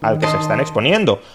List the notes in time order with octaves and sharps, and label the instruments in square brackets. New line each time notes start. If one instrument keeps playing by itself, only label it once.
[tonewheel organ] D#3
[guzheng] D#5 A5 C6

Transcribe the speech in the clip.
al que se están exponiendo.